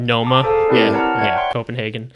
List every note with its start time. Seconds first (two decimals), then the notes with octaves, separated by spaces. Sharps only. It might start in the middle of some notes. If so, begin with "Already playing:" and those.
0.22 A5 A#5 D6
0.43 G#4 A4 C5 F5 A5
0.69 C4 E4 G4 A#4 C5 D5
0.93 B4 C#5 F#5 A5 A#5 F6
1.19 B4 C#5 D5 E5 F#5 G#6
1.34 G5 A#5 C6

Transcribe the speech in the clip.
Noma. Yeah, yeah. yeah, Copenhagen.